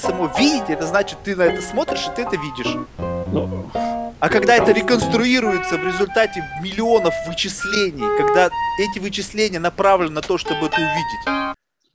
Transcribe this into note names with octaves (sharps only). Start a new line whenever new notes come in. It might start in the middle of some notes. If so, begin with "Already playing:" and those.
C4 B4 C5 E5 F#5 A#5
G4 A#4 C#5 D#5 F#5 G#5
F#3 F4 G#4 G#6 C7 F#7
C#4 G4 C5 F5
A5 C6 D#6
B2 D4 D#4 C#6
F2 C5
F#2
A#3 D#5 F5
C4 F#4 B4
F#4 G4 E5 G#5
F2 E3 C4 G#5
F#4
G5
E5
F6
G#4
A#5
G4 A4
D#5 A5 D#6 G6
A#5
C#4 D#5 G5 C6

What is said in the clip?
само видеть, это значит, ты на это смотришь, и ты это видишь. Ну, а когда это реконструируется в результате миллионов вычислений, когда эти вычисления направлены на то, чтобы это увидеть?